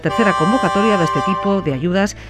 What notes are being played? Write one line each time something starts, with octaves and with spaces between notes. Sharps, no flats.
G4 D5 C6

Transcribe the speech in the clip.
tercera convocatoria de este tipo de ayudas